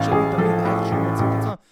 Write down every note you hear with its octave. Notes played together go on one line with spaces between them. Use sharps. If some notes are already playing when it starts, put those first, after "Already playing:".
Already playing: A1 A2 F5
A1 G#4
F3 A4
A2
A1
A1